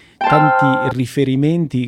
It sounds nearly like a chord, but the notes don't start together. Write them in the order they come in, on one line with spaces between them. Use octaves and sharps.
G5 A5 C5 F6 E6